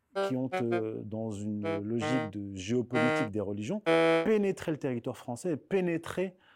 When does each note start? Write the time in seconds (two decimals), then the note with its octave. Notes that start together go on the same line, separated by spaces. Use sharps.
0.16 G3
0.53 F#3
0.72 F3
1.64 E3
2.01 D#3
2.94 D#3
3.87 E3